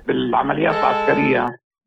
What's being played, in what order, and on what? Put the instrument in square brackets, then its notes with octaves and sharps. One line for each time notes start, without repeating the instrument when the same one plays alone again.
[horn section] G#3 A4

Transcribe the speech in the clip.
بالعمليات العسكرية.